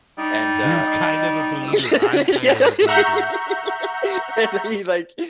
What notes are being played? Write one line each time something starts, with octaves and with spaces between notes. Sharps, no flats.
G3 D#4
E5 F#5 A#5 C#6 G6